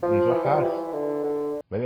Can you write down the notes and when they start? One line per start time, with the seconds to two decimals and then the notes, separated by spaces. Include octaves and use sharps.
0.03 F3
0.32 E3
0.44 G3
0.54 F3
0.63 E3
0.93 D3
1.24 D3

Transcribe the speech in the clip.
اونجا هست ولی